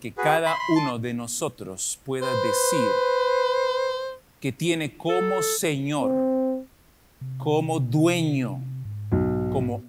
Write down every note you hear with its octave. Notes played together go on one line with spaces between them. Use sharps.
F#4 G#4 B4
B5 C6
B5
A5
B4 C5
A4
C4
C3
G#2
B1